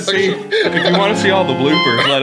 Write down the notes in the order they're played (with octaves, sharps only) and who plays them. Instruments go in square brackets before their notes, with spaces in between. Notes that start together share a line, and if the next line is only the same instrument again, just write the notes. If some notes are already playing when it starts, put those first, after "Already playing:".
[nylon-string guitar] D3 G3 G#4
[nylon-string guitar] F2 D#4 [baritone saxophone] F3
[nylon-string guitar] G#2 C#4 G#5
[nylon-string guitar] G3 [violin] C6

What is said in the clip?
see, if you want to see all the bloopers, let